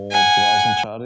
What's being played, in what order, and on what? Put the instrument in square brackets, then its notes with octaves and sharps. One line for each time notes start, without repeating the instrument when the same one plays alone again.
[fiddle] F#5 G#5